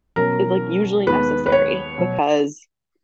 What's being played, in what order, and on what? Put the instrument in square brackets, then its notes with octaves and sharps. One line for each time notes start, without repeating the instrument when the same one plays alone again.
[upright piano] B2 F#3 C#4 [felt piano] A#4
[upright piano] D#2 D#3 G#3 B3 [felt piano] B4
[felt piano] B4
C#5
[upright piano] B2 F#3 B3